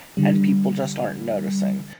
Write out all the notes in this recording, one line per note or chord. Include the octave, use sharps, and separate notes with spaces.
D3 G3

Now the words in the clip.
and people just aren't noticing.